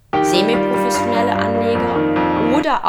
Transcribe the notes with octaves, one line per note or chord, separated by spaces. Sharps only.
D#3 G4 G5
G3
G3 F4 F5
G3
G2 F4 F5
G2
G2
A#3
F2
D#3
F2
D#3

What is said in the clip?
semiprofessionelle Anleger oder